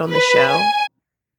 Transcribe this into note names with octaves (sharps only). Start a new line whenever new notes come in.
B4
G#5